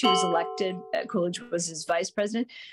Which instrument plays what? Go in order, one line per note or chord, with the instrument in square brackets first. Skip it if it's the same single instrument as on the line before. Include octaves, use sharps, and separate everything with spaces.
[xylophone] G4 A4 F#5 C6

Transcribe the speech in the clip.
He was elected. Uh, Coolidge was his vice president.